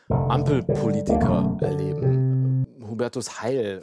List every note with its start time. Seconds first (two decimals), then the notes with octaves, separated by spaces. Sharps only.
0.10 F1 D3
0.69 D3 G3
1.07 D2 G#3 A#3
1.21 E1 F#2 D3 A3
1.62 D3
2.02 C3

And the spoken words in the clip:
Ampelpolitiker erleben. Hubertus Heil.